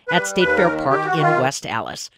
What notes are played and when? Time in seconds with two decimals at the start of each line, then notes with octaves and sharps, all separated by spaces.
0.08 B4
0.17 G3
0.41 D#2 B4
0.57 A#4
0.65 D#3
0.89 D#3 G4
1.05 F#4
1.13 D#3
1.22 F4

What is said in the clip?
at State Fair Park in West Allis.